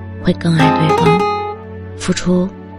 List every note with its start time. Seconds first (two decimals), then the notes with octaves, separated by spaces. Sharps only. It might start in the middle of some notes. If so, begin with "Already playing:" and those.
0.59 D3 F3 G#3 C4
0.89 G#4
0.98 A#4
1.06 G#4
1.19 G#4